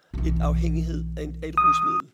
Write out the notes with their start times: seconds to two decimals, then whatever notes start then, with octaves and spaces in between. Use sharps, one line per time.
0.14 B1 E3
1.57 D#6